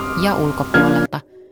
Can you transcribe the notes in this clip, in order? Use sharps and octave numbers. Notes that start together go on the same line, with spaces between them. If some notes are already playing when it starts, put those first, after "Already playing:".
Already playing: G3 C4 C6 D6 D#6 F6
F3 A#3 D4 F6 G#6